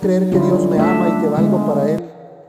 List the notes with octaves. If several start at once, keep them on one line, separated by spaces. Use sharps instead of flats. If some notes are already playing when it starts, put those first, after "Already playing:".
F#3 D#4
D3 G3 C#4 E4 F4
A3 D4 E5
D3 G#3 B3